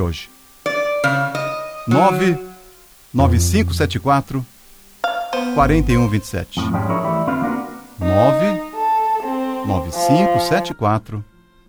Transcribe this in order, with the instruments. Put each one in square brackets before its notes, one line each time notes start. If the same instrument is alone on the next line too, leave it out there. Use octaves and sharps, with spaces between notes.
[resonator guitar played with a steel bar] D5
C#3
D#5
F#3
[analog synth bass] F2
[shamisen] F5
[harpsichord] B3 [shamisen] C5
[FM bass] G#1
[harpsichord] C5
[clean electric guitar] F2 A2
G#2 F3 G3 G#3 C#4 G5
D4 E4 G#4 A#4 C#5
E3 G3 A3 E4
F2 D3 C4 F4 B4 F5
A#3 C4 D4 F#4 A#4 B4
[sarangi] D#4
A4
C4
F3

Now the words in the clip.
hoje. 99574 4127. 9 9574